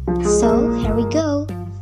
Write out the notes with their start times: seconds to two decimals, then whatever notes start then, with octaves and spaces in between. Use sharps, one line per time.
0.07 F3
0.25 G#3
0.42 A#3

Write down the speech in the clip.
So, here we go.